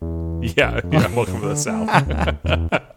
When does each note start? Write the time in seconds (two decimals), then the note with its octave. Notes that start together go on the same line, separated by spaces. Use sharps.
0.01 E2
0.62 A#1
0.83 F2
1.13 A#2
1.27 F#2
1.42 D3
1.67 A3
1.94 C#3
2.06 D2
2.44 E2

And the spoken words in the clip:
yeah yeah welcome to the south